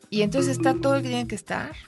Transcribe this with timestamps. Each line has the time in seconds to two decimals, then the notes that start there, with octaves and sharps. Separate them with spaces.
0.16 E3
0.38 B2 F4
0.49 F4
0.60 E4
0.71 F4
0.82 B2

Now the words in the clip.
Y entonces está todo el que tiene que estar.